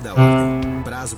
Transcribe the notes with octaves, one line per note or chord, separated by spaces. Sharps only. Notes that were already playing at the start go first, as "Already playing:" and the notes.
C3